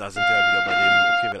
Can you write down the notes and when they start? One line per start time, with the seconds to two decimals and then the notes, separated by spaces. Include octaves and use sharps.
0.17 F5
0.68 F5